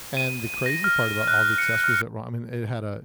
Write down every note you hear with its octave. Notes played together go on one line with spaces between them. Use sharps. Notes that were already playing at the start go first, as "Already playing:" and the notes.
D#7
A#6
F6
F#6
C#7
F6